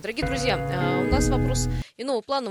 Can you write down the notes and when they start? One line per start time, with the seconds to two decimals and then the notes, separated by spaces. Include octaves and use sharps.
0.22 A1 C#3 B4 F5
0.80 B3 D#4 G#4
1.11 E1 A#3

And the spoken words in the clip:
Дорогие друзья, у нас вопрос иного плана.